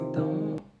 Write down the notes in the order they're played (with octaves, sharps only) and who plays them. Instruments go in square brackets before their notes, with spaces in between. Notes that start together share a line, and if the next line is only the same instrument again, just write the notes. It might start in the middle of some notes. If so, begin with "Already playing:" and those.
Already playing: [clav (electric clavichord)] C3 F3 C4 [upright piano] D#3
[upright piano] D#3